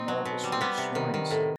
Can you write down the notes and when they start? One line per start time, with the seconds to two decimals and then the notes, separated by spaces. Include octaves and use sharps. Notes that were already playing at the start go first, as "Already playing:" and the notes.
Already playing: C4 D#4
0.08 F#3
0.25 B2
0.44 G3
0.52 C4
0.61 G3 B3
0.78 C3
0.95 D#3
1.14 D#3
1.31 A2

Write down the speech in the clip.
novas soluções,